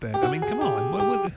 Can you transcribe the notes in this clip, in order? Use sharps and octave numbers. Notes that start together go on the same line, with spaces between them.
G4
F#4
G#4
G4
G4